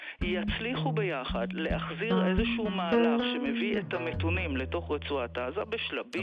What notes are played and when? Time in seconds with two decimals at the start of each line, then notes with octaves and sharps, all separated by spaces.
0.21 G#3
0.48 E3
0.75 D#3
1.29 F#3
1.70 E3
2.10 F#3
2.37 A#3
2.65 F#3
2.92 A#3
3.19 B3
3.46 A#3
3.73 G#3
3.86 A#2
3.94 B2
4.13 F#2
4.34 E2